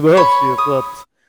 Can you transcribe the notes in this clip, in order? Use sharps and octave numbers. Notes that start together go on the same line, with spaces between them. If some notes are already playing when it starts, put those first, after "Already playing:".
C#5 B5
D#6